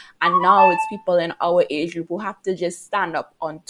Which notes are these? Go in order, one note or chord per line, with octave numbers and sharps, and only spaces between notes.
D6
C#6
B5
C#6
A5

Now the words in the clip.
And now it's people in our age group who have to just stand up on